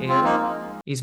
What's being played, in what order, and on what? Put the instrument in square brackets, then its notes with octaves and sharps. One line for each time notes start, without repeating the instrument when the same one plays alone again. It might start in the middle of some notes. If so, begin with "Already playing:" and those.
Already playing: [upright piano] F3 G#3
[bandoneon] C4 F4
A#3 D#4